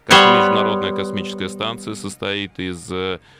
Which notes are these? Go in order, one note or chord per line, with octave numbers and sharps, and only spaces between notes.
G3 B3 C5 C#5